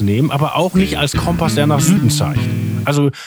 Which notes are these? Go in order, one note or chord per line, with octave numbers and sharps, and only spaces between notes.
D2 D3
A1 D#2 A2
A2 G#3
D#3 F3 C#4
D3
G#2 B2 D#3 E3